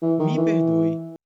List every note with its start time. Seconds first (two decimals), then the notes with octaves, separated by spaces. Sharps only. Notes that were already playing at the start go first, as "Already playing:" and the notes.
0.02 E3
0.19 D#3
0.37 E3